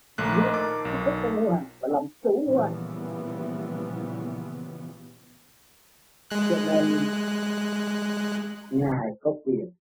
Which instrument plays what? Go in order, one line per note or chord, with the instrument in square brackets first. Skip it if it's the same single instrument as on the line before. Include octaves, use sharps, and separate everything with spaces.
[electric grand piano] A#1 A3 F#6 [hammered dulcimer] A#3 C6
[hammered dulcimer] D#3 F3 A#3
[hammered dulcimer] A4 [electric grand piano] D6
[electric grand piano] B1
[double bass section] A#2 C#3 E3 F3 G3 B3
[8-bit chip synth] G#3 F#6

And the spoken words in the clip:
vượt sức hút của ngũ hành và làm chủ ngũ hành cho nên ngài có quyền